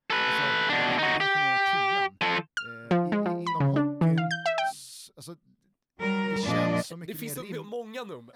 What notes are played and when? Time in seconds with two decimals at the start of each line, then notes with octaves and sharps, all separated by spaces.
0.10 A4 B4
0.69 B2 D4
0.99 D#4 F#4
1.20 G4
2.21 F3 A4
2.57 F6
2.91 F3
3.12 G#3
3.26 F3
3.47 B5
3.60 C#3
3.76 D4
4.01 E3
4.18 F5
4.31 G6
4.46 E5
4.58 G5
5.99 F#3 G3 A#4
6.45 A#2 F3 D4 D5 D#5